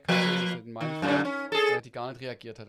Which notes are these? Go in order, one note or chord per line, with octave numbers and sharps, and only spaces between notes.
F3 A#3 B4
D#3
F#2 A#2 D3
C#4
G#4 A4